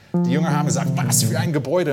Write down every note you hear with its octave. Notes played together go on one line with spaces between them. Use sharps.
F3
D3
C3
A#2
A2